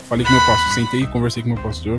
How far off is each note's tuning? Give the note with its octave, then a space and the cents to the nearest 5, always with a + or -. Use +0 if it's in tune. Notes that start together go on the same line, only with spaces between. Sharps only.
F#5 +0 B5 +5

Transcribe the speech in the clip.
Falei com meu pastor, sentei, conversei com meu pastor.